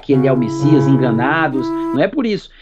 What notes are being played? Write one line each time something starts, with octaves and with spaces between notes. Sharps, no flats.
C#3 F#4
E4
C#3
D#4
E4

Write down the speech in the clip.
que ele é o Messias, enganados. Não é por isso.